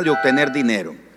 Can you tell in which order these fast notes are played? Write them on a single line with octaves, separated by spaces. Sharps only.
F#6 G5 E5